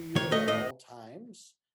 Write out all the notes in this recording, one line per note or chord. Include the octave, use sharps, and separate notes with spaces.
D#3 C#5
A3 D#5
A2 D#5